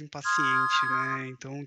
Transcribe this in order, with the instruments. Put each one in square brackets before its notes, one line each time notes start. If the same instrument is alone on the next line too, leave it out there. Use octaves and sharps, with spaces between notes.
[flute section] C6 D#6 F6 G#6